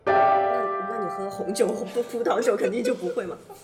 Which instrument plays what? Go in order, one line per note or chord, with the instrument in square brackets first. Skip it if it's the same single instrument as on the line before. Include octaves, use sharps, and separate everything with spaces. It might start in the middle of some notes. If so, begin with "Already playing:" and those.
[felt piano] G4 D5 E5 F5 G5